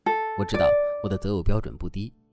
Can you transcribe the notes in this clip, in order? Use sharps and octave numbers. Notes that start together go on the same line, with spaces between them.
A4
D5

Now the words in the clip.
我知道我的择偶标准不低，